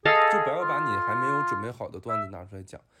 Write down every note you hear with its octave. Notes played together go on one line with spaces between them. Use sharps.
G#4 A4 D#5 F5
F4
E5